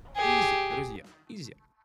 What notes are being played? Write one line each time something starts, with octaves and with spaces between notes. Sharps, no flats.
G4 G#4